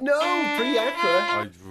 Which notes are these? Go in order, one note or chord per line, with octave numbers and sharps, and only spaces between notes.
D4
E4
F4